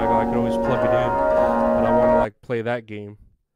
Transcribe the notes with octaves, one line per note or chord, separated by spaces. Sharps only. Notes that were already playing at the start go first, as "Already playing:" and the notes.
Already playing: A#2 C#3 F#3 A#3
B2 G#3 F4
B3
C#4
D#4
C#4
A#3
A#2 G#3 B3
C#4
D#4
C#4
A#2 B3